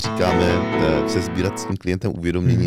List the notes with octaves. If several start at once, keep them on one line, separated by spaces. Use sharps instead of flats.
A2
F#3 B3 E4 A4
A2
F#3 B3 E4 A4
A2